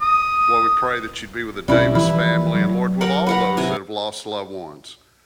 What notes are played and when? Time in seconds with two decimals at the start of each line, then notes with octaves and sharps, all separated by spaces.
0.01 D#6
1.68 B1 G3 C4 C#4 E4
1.95 E3 F3 E4 B4
2.54 F#3
3.01 G4 A#4 F#5
3.27 B4 F#5 A#5
3.57 C3 G#5 A#5